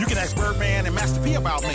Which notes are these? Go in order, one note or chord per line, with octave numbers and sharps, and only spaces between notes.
G2
A2
C3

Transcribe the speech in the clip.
You can ask Birdman and Master P about me.